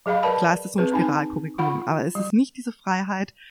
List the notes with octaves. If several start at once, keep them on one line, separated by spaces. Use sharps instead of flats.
F#3 G#4 D#5 F5 B5
A#4 B4 D5 A5 B5
C4 G#4 B4
C4 D#4 G#5
F4 F#5 B5
G3